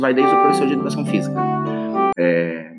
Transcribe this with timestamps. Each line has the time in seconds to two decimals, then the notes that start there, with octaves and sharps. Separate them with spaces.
0.19 B3 F#4 G4 A4 D5
0.48 E3 G3 C4 F#4
0.78 D3 F#3 A3
1.07 D3 G3 C4 G4 D5
1.36 D3 A3 E4 F#4
1.65 A3 E4 A4 D5
1.95 G3 C4 F#4 G4